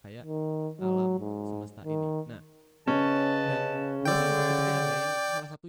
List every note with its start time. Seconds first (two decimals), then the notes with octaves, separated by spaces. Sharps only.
0.22 D#3
0.80 F#3
1.20 G#2
1.85 D#3
2.88 C#3 C#4 B4 D#5 A5
4.05 D3 D5 G5